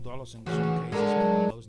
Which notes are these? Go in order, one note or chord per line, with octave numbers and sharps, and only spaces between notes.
D2 C#3 E3 F#4
G#3 D4 A4 A#4 F#5
F#3